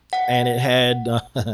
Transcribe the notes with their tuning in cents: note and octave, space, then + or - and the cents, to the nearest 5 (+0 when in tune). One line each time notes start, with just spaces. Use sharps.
F#5 +0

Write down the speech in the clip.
and it had uh,